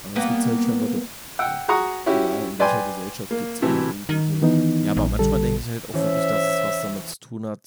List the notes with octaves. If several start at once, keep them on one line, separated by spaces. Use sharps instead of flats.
G3 A#3 B3
F#5 G5 E6
F#4 G#4 F#5 A#5 C#6 D#6
C#4 E4 F#4 G4
B4 D5 G5 G#5 C6
A#3
A2 C3 E3 F#3
D#3
E3 B3 D#4
A#1
D3 G3 A4
E3 F3 C#4 C#5 E5